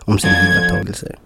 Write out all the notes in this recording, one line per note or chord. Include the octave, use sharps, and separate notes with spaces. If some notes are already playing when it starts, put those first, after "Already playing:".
F3 A4 D5 G#6